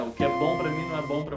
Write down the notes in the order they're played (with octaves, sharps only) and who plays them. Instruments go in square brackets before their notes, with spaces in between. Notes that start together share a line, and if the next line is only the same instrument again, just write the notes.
[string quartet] C3 C6 [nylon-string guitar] F4